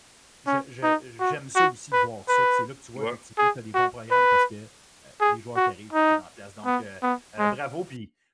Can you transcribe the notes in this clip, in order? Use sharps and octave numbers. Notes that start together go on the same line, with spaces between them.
C#4
D#4
F#4
F#4
B4
B4
G#4
F#4
B4
G#4
F#4
D#4
B3
B3
G#3